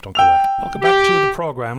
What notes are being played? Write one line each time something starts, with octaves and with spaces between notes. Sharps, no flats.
G5 E6 F7
G4